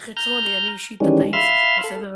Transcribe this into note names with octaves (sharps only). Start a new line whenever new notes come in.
A#5 F6 G6
D#3 E3 G3 G#3 C#4 D4
E5 F5 B5 C6 E6 F6
A4